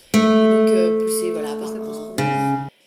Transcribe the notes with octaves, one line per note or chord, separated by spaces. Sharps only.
A3
C#3